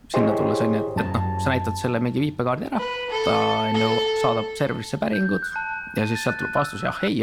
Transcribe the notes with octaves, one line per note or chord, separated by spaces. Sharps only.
E4 G4 G#4 C5 C#5 D#5
F#2 A5
B4
A4
A4
G6
F#6
A5
D#7
A6
F#6
E6
F#6